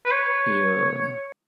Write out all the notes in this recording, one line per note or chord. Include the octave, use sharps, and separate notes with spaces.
B4
C#5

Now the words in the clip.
et euh,